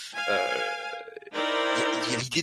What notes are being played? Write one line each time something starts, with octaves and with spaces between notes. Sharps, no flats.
F5 G#5
D#4 E4 A#4 C5 D5 G5